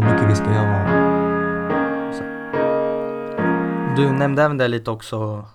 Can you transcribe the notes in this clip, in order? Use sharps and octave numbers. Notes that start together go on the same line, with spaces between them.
G#2 F3 G#3 C#4
F2 C#3 G#3 C#4
D#3 A#3 C#4
C#3 A#3 D#4
G#2 F3 A#3 C#4